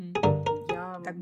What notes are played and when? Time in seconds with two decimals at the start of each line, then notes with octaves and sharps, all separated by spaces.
0.16 G#4
0.23 G2 D3 A#4
0.47 A#4
0.69 G#4